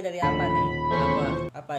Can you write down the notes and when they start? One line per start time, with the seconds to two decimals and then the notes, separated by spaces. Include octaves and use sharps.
0.22 D#1 A2 D3 F3 B5
0.91 E2 A3 C#4 C5 C#6